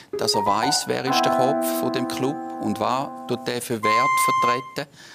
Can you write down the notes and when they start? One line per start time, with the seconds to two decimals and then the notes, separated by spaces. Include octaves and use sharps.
0.13 G#4
0.34 A#5
0.46 B5
0.63 F#5
1.07 B3 C4 E4
3.83 C6